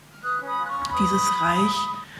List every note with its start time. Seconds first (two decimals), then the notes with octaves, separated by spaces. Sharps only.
0.12 F6
0.23 B4 D#6 F#6
0.40 C#4
0.46 B5 D#6
0.58 F4
0.64 F#6
0.69 C#6 F6
0.75 C#4
0.84 F6
0.92 B4 B5 D#6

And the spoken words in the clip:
Dieses Reich